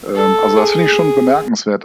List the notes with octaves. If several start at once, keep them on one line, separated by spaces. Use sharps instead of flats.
A4
G#4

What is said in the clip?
Ähm, also das finde ich schon bemerkenswert.